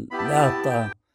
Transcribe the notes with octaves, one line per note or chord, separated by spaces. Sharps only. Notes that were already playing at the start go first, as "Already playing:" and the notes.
B3 E4 G4 B5
A5
G5
A5
G5